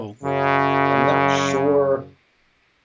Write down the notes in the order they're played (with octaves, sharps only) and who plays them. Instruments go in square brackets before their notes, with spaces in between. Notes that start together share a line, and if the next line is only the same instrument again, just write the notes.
[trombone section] F#2 C#3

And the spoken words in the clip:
Cool. I'm not sure.